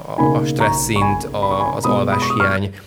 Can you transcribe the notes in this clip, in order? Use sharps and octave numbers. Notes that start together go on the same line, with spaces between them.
C#2 B2 A#3 D#4 G#5 B5
A#5 C#6
C#6
G#5 B5
B5
C#6
G#5 B5
B2 G#3 B3 B5 D#6
B5 D#6
C#6
D#6
C#6 F6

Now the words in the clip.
a stressz szint, a, az alváshiány